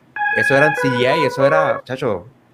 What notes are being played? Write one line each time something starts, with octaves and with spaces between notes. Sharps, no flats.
G#5
B4
C#5